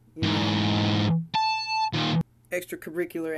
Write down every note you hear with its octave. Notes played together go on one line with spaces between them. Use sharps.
G#2 E3
A5
A#2 D#3